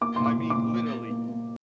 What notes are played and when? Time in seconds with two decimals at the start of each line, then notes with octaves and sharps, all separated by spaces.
0.01 A#3 D6
0.16 A#2 C6
0.26 D6
0.37 A#2
0.50 D6
0.57 A#2
0.74 A#3
0.92 A#3
1.10 A#3
1.29 A#3